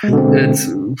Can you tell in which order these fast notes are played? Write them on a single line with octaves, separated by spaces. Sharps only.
G#3 B2 D3 C4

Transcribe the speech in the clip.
äh,